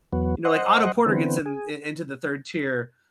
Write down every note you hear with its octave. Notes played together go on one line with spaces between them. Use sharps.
E2 F#3 B3
C5 D#5 F#5
D3 E3 B3 C4
G#4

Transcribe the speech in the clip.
You know, like Otto Porter gets in, in into the third tier